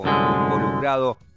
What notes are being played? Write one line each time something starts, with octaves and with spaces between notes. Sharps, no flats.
C2 F#2 D3 G#3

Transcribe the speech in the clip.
cuando estuvo involucrado